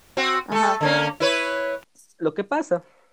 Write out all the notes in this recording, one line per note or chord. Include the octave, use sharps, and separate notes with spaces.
C4 F#4
A3 A4
D3 A#3 C#4
E4 B4 C#5